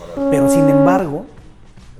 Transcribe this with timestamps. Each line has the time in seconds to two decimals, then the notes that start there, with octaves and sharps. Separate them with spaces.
0.18 C#4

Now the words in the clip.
Pero sin embargo,